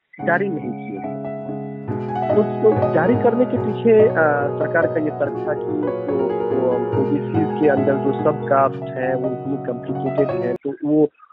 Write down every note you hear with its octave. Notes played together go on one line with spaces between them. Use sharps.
C#3 G#3 F#5
C#3 G#3
F#5
C#3 G#3 E5
E5
C#3 G#3
B2 G#3
G#5
F#5
E5
B2 G#3 D#5
B2 G#3 C#5
D#5
A#4
B2 G#3
B2 F#3 G#4
B2 F#3 D#5
C#5
B4
A#4
B2 F#3 G#4
D#5
B2 F#3 D#5
E5
F#5
A#2 F#3 G#4
F#4
G#4
A#4
A#2 F#3
B4
C#5
A#2 F#3 C#5
A#4
G#4
A#4
A#2 F#3 G#4
G#4
B2 G#3 A#4
B2 G#3 F#5
G#5
F#5
B2 G#3 E5
G#4
F#4
B2 G#3 G#4
A#4
C#3 F#3 A#4
E5
C#3 F#3 F#5
D#5
C#3 F#3
C#3 F#3
F#5
E5
D#5
A#2 F#3 C#5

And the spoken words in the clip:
जारी नहीं किए गए। उसको जारी करने के पीछे आ, सरकार का ये तर्क था कि जो ओबीसी के अंदर जो सब कास्ट हैं वो इतनी कॉम्प्लिकेटेड हैं तो वो